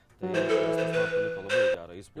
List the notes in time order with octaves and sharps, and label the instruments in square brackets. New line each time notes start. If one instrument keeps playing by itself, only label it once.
[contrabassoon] F#3
[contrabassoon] E3 [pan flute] C5
[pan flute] A4
C5
B4
C5